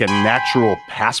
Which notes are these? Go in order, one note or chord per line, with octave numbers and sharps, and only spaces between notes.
G5 G#5 B5 C6